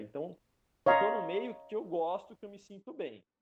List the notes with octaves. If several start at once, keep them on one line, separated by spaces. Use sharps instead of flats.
C#5 D#5 F5 A#5 C6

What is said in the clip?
Então, eu estou no meio que eu gosto, que eu me sinto bem.